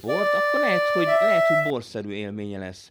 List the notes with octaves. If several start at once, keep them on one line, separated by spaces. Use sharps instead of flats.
D5
E5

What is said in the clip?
bort, akkor lehet, hogy, lehet, hogy borszerű élménye lesz.